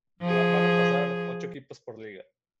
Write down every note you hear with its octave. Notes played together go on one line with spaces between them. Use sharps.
F3 G#4